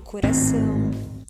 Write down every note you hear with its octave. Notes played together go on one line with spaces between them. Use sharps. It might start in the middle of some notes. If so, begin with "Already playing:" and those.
G#1 A2 C4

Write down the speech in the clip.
coração,